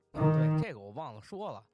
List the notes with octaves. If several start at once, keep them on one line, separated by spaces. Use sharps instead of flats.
D#3